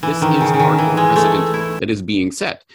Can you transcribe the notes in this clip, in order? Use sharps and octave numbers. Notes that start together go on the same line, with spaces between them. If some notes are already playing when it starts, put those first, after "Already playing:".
E3
D#3
C#3
C#3
D#3
E3
G#3
A3
E4